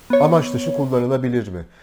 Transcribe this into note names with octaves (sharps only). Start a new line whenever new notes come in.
B3 C#5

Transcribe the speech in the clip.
amaç dışı kullanılabilir mi?